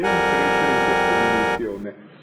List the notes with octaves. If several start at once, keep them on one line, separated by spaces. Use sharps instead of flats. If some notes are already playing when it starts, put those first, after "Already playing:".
F2 G3 A#4 F#5 G#5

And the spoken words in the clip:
è un crescere in questa dimensione.